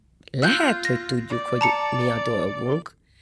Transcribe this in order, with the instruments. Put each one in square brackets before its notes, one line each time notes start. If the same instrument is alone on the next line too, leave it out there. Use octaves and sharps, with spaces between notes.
[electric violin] F4 [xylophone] E6 F#6 G6
[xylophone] A#6
[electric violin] D5
[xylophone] A5 A#5 C#7